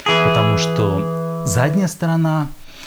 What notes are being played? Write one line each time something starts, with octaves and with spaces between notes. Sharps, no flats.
E3 G#4